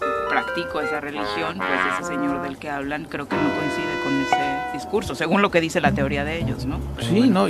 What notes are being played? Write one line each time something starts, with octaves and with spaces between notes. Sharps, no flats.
G4 A4 A#4 D5 D#6 E6
B5 F6
C5
A#4 G5 F6 C7
G#2
F#2
F3
G2 E3 D#4 F4 B4 E5
F#5
D2 C3 G3 G#3
F1 A2 C3
C#2 B2
C#2
A#2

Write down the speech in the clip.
practico esa religión, pues ese señor del que hablan creo que no coincide con ese discurso, según lo que dice la teoría de ellos, ¿no? Sí, ¿no?